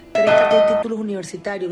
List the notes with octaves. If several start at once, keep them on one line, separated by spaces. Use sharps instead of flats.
E5
A2 F#3 A3 D#5
D#5